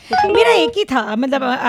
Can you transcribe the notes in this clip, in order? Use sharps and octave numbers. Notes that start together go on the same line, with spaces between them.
F#5
G#5
G4
G#4
A#4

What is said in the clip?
मेरा एक ही था। मतलब